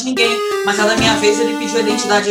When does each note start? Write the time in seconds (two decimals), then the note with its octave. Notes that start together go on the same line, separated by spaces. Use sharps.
0.17 G4
0.23 G#4
0.51 G4
0.79 F4
0.97 C4
1.07 D4
1.90 B3